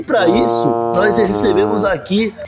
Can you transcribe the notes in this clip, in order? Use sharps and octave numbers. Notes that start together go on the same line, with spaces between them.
A#2
G#2